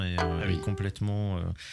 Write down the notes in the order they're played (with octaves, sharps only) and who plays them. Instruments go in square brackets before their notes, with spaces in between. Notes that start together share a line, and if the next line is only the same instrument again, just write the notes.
[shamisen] D3 E4 [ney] G4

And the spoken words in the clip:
et, Ah et complètement